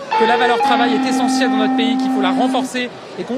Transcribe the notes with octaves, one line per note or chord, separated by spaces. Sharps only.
A#4 A5
C4 G#5